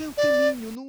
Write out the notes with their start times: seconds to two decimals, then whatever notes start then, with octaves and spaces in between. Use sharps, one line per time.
0.17 D5